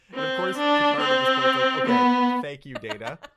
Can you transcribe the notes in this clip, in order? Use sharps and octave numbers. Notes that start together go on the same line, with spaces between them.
C4
D4
C4
B3